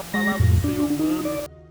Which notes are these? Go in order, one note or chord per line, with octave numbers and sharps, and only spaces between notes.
G#3 A#6
F2 A2
D4
D#4
D5